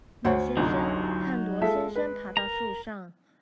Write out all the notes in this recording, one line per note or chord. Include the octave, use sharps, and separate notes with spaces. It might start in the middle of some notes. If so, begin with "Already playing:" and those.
D2 C5 C#5 F#5
G1 C2 D3 F#3 D#4
G#3 F4 A4 E5
B4
A#4 A#5